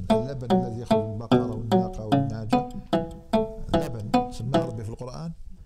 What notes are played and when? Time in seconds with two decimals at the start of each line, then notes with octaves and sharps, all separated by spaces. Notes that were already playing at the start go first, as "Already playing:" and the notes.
0.10 A3
0.50 F#3
0.91 A3
1.32 B2
1.72 F#3
2.12 C#3
2.53 B3
2.93 E3
3.34 A3
3.74 E3
4.14 B3
4.54 E3